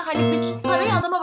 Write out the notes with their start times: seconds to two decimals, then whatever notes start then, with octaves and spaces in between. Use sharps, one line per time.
0.15 A#2 E5
0.64 C4
0.85 A2